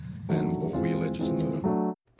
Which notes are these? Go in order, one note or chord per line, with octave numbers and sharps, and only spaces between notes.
D#3 F#3 A3 D4
E3 G#3 C4 F4
E3 G#3 C4 F4
F#3 A3 D4